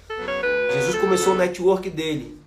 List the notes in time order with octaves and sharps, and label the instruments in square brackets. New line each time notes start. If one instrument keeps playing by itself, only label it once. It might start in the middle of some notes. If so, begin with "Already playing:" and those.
[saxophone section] A4
C#3 F#3 B3
C#5
D2 B4
C#3 F#3 B3
D2 A4
C#3 F#3 B3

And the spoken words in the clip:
Jesus começou o network dele.